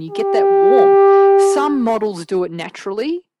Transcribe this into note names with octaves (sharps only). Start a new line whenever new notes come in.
G4